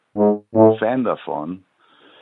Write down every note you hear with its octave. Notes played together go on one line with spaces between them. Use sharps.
G#2
A2